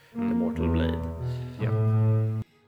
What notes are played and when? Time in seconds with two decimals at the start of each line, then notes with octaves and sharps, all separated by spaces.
0.16 A#3
0.58 E2
1.17 B2
1.58 A2